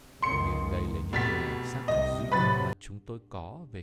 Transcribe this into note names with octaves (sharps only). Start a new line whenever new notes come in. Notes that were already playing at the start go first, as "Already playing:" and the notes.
F#1 C#2 D#3 C6 C#7
F1 B2 A6 B6
C2 C3 D#5
A2 C3 F#3 B4 B5 A6